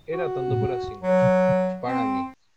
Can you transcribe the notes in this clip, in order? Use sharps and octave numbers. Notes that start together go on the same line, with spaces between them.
F#4
F#3
C4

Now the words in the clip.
era tanto para 5. Para mí.